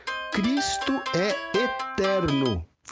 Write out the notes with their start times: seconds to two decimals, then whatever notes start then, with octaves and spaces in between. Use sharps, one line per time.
0.07 C4 D#5
0.32 E4 D#5
0.44 D5
0.57 G4
0.81 C4 C#5
1.06 C4 C5
1.30 E4 C#5
1.54 G4 C5
1.79 C4
2.04 C4 D5
2.28 E4 D#5
2.45 D#5